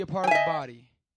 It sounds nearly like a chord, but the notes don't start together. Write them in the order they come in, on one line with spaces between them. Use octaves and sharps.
G5 G#5 E5 D#5